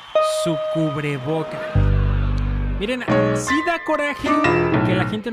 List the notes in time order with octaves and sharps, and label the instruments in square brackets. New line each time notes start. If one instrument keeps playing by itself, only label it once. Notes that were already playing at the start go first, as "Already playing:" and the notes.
[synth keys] D#5
G1
[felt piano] B1 G#3 C#5
C6 A6 B6
D4 D#4 D6
E1 F4 B5 A#6 E7
B1 A2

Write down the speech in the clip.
su cubreboca. Miren, sí da coraje que la gente